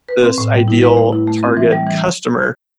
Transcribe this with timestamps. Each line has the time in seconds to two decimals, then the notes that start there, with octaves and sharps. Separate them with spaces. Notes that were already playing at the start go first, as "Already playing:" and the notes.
0.09 B4
0.23 C4
0.38 A2
0.53 G3
0.68 E4
0.82 B4
0.97 A3
1.13 E4
1.27 A3
1.43 C4
1.57 E3
1.72 G3
1.87 E3